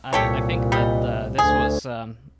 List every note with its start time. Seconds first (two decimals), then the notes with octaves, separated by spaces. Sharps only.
0.13 C2 A#2 G4 A4 C#5
0.72 G3 D#5
1.38 D2 G#4